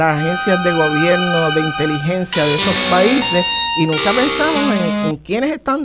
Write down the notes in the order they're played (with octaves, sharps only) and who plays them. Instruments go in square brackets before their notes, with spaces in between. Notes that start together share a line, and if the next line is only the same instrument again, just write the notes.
[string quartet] G5 D#6 F#6
[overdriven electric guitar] A#4 B5
F#2 G3
B3 C#5
A#5
G4 A#4
G#3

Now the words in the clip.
agencias de gobierno, de inteligencia de esos países, y nunca pensamos en, en quiénes están